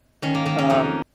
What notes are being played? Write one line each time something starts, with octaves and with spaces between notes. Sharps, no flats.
D#3 C#4
A#3
D#3 A#3
C#4
F2 D#4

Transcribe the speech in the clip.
Um,